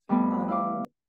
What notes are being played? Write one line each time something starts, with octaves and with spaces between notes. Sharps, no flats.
F2 G3 A3 B3 B4
E4 F5 D6